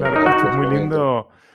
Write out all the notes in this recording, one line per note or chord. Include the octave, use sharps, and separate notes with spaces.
A#4
D#4
F#4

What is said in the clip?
Claro, esto es muy momento. lindo